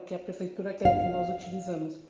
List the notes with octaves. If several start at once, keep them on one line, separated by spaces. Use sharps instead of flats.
F5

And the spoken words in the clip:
que a prefeitura quer que nós utilizamos.